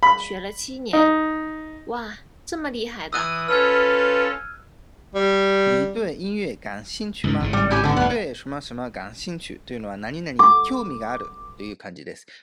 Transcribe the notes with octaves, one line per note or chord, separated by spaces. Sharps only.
B5
D#4
E3 D#6 E6 F#6 D#7
C#4 F4 A4 B4 F6 G#6
G3
C#2 G#2
G#1 A2 C#3
G3
E4 G4 G#5
D3 B3
F1 A2 B3
D6